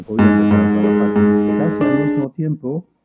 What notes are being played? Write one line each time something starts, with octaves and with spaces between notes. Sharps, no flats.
G#2
G#2
G#3
G#2
G#3
D4